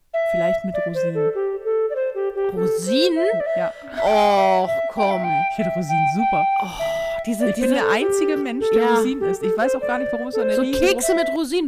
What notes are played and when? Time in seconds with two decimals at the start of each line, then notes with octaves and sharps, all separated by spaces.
0.14 E5
0.74 D5
0.94 C5
1.15 A4
1.35 G4
1.65 A4
1.90 D5
1.95 C5
2.15 G4
2.35 G4
2.56 A4
2.86 C5
3.16 E5
3.40 D5
3.46 E5
3.97 E5
4.07 G5
4.37 E5
4.67 E5
4.97 G5
5.11 E5
5.24 G5
5.58 E5
5.89 G5
6.18 G5
6.79 E5
7.40 D5
7.60 C5
7.80 A4
8.00 G4
8.60 A4
9.20 G4
9.41 A4
9.61 C5
9.81 D5
10.33 A4
10.42 C5
10.72 C5
11.02 E5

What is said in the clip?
vielleicht mit Rosinen. Rosinen? Ja, Och, komm. ich finde Rosinen super. Oh, diese, Ich diese bin der einzige Mensch, der Ja. Rosinen isst. Ich weiß auch gar nicht, warum es so eine so Kekse mit Rosinen.